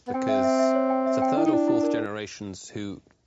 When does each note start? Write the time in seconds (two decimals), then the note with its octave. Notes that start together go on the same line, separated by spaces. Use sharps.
0.08 B3
0.14 C4 G5
0.29 E5
0.44 E5
0.59 E5
0.75 C#5
0.90 G5
1.06 E5
1.22 G5
1.37 D4 E4
1.45 D#4
1.53 D4 E4
1.68 E4
1.83 A#4